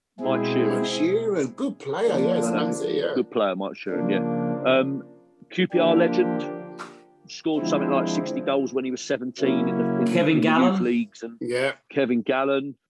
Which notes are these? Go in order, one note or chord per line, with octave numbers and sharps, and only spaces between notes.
B2 G#3 C4 E4 G#4
D3 F3 A#3 D4
C#3 F3 A#3 D4
D3 F3 A#3 D4 G4
D3 F3 G#3 C4 E4
C#3 F#3 A#3 C#4 E4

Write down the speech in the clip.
Mike Sheron. Mike Sheron, good player. Yes, Nancy, yeah. Good player, Mike Sheron. Yeah. Um, QPR legend. Scored something like 60 goals when he was 17 in the in Kevin the, Gallen. youth leagues and Yeah, Kevin Gallen.